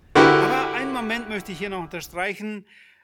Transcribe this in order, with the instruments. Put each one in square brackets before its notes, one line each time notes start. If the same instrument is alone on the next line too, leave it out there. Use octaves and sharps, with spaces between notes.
[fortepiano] D3 E4 F#4 G4 A#4 B4